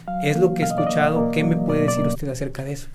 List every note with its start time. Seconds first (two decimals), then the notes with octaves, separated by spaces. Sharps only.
0.08 F#3 F5
0.35 A#3
0.62 B2 F5
0.70 D#5
0.78 D5
0.87 A#3 D#5
1.17 A#3
1.43 F#3
1.70 B2 D5
1.88 D5
1.97 A#3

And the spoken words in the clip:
Es lo que he escuchado. ¿Qué me puede decir usted acerca de eso?